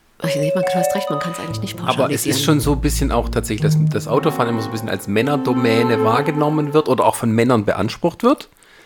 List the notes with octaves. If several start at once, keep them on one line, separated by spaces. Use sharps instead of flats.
C#5
E7
F#5
D5
B5
D#6
A2
F3
A2
A#2
A1
A#2
D#3
A#3 C4 C#4 F#4
C4 A4